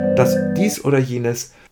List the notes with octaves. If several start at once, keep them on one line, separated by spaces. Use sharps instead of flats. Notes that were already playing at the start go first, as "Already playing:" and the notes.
Already playing: G2 E3 G3 B3 C5 D5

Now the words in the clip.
dass dies oder jenes